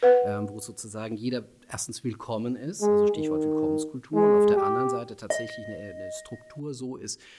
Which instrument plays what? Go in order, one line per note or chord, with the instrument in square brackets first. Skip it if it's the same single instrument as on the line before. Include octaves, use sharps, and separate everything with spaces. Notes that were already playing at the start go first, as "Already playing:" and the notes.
[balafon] B4 F#5
[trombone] G#3
D#3
G#3
G4
[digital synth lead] D#5